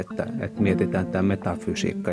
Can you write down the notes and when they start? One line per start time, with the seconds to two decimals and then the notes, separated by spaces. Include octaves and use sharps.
0.11 A3
0.26 A#3
0.34 A3
0.57 F3 A#3
1.29 A3
1.53 A3
1.77 G3
1.91 G3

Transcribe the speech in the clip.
että, että mietitään tämä metafysiikka